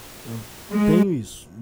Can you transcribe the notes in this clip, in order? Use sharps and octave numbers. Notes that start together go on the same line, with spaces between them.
G#3